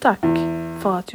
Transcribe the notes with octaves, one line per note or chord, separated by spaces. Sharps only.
E2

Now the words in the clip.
tack för att